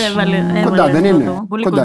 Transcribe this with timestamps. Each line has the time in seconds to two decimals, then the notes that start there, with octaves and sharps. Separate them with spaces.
0.15 F3 G#3
0.50 F4
0.87 F#3 C#4
1.24 C#3